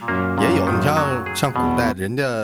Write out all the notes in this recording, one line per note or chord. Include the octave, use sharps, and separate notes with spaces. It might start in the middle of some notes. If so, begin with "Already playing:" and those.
Already playing: A#2
F#2 A#3
F#2 A#2
D#3
F#3
G#4
E2 B2